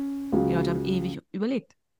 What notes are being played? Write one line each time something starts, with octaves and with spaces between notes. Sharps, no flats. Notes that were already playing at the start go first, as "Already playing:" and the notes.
Already playing: C#4
C#2 C#3 F#3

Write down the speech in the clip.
Die Leute haben ewig überlegt,